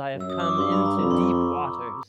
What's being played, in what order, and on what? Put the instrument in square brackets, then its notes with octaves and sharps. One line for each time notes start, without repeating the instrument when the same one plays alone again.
[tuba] F#2 [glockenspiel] E6
[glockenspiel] D#6
D6
C#6
[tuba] G2 [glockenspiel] C6
[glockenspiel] B5
A#5
[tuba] F2 [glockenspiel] B5
[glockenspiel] C6
C#6